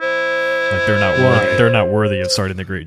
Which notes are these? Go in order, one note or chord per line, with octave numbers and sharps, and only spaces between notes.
E4 C5